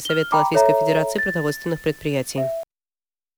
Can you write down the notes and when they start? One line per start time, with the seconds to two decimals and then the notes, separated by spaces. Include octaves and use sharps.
0.05 F6 G7
0.32 G5 A#5 B5 D6
0.54 A4 C#5 E5 A#5
1.18 A6
2.38 E5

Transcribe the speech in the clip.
Совета Латвийской Федерации продовольственных предприятий.